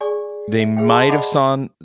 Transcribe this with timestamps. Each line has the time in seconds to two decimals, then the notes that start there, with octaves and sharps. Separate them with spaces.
0.01 G#4 D5 G#5 C#6
0.60 E5
0.77 G#4 B4 C5 E5 F5 G5
0.91 C5 A5 C6
1.09 D5 D#5 F5 F#5 B5 D6